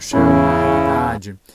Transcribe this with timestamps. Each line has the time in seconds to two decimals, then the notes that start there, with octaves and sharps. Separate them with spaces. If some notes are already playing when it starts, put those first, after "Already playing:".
0.13 E2 C#3 C#4 E4